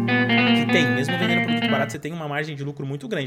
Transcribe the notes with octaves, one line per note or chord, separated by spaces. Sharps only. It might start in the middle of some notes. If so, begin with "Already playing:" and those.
Already playing: A#2 G3
B3
A#3
B3
A#3
B3
C4
A3
A#3
A#3
A#3
A3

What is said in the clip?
que tem. Mesmo vendendo produto barato, você tem uma margem de lucro muito grande.